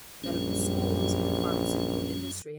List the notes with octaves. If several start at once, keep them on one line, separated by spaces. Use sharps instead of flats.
A#1 F#2 G3 C#4